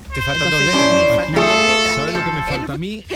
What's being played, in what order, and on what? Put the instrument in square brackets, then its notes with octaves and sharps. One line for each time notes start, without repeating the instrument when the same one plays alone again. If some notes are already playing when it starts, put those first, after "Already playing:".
[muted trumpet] C5
[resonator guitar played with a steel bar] E3 C#4 D4
[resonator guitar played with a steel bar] A3 F4 G#4 [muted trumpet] A4
[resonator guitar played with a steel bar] F3 [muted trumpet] A4